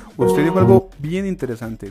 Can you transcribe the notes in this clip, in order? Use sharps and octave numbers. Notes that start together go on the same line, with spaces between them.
F#3 A#4
A#2